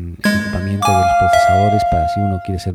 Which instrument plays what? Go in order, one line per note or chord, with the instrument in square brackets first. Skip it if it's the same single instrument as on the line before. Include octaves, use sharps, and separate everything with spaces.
[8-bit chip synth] G#3 G#6
[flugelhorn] F5 [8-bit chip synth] G#5 D6
[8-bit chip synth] E5